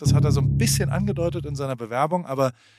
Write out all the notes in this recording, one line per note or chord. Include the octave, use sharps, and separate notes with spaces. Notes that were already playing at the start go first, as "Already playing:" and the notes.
D1 C#2 G#2 C#3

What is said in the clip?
Das hat er so ein bisschen angedeutet in seiner Bewerbung, aber